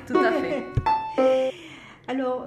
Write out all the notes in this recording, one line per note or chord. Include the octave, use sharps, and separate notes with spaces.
F#4
A5
C4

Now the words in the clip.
tout à fait. Alors,